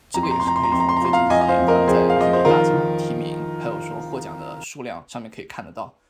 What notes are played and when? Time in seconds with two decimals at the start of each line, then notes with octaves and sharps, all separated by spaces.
0.14 F2 A#5
0.23 C6
0.31 A#5
0.40 C6
0.43 F2 A#5
0.56 C6
0.63 A#5
0.72 F2 C6
0.80 A#5
0.89 C6
0.97 A#5
1.01 F3 C6
1.13 F5 A#5
1.30 F2 D#5 G#5
1.41 D#5
1.48 C5 F5
1.58 F2
1.68 A#4 D#5
1.88 F2 G#4 C5
2.10 F5
2.16 F3 D#5
2.33 C5
2.45 D#3 F4 A#4
2.74 D#3